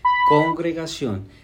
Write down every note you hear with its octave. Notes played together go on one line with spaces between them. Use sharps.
B5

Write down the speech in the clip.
congregación,